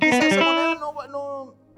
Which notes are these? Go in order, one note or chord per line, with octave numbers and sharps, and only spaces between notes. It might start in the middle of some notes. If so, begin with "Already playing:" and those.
D#4
B3
D#4
G3
E4